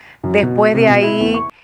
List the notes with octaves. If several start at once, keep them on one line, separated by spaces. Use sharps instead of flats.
F#2
B2
C3
B2
E4
E2
C#6